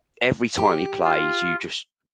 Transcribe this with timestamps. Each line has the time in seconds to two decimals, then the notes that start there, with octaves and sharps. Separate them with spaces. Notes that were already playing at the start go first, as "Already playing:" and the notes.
0.58 G4
1.05 F4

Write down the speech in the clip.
every time he plays, you just